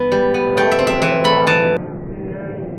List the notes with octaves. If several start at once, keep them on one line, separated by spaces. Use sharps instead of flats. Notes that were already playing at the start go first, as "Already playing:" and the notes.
Already playing: E3 B3 B5
G3
B3
A3 G5
E5
C4
E5
E3 E5
A3 B5
E3 A5